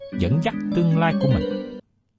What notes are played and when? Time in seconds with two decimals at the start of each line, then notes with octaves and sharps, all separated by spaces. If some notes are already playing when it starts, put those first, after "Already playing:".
Already playing: C#5
0.12 G3 B3 D4
0.32 D#3
0.52 G#3 B3 D4
0.71 E3 D5
0.91 G#3 C#4
1.11 G3 C#5
1.21 C5
1.31 B3 D4 A#4
1.41 B4
1.51 G3